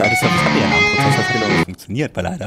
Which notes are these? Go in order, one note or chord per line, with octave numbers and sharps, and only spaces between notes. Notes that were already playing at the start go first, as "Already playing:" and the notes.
F#5
F3
D2
G#4
C#3
F#4
E2